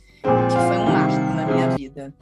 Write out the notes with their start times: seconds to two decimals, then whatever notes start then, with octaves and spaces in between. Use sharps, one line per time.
0.24 A#2 F3 G#3 C4
0.56 F4
0.86 C3 D#3 G3
1.46 C3 F3 G#3